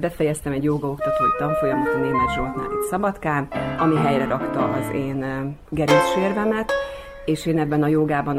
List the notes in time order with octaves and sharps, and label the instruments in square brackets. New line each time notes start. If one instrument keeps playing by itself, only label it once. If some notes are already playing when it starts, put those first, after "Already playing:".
[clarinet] D#5
D#6
B4
D#5
D4
A#4
A#4
C6
F5
C4
G4
G#4
[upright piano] C#2 C4 D4 E5
C#6 D6 E6 F6 G6
C2 A#3 G4 A4
D3 C4 D#4 E4
A2 A3 D4 D#4
[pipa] C#4 F4 A4 C5
C#5